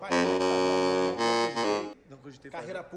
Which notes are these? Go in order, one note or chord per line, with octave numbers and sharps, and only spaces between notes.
F2
F#2
F#2
A#2
A#2
G#2